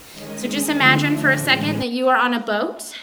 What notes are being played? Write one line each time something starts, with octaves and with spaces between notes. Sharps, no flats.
D#3 G#3 C#4 D#5
D3 F3 A3 D4
E5
A2 E3 G#3 C#4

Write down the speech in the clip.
So just imagine for a second that you are on a boat